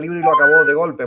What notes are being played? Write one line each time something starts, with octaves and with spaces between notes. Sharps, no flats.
G5
C6
F#6